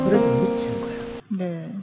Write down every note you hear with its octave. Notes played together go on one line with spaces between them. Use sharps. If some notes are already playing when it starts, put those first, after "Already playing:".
Already playing: C4 D4
A#3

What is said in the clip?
그럴 때 미치는 거예요. 네.